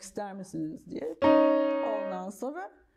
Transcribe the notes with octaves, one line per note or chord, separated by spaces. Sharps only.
C#4 D#4